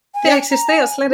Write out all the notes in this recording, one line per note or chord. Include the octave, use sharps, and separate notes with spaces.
G#5
A#5
G#5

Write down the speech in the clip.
Det Ja. ja. eksisterer slet ikke.